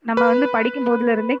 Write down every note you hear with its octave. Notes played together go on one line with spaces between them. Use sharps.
B4